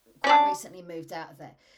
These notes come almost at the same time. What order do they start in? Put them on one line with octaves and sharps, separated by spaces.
C#4 D5 D4